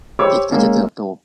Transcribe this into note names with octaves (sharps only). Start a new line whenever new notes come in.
G4 C5 C#5 B5 D6 E6
G#3 A#3 C#4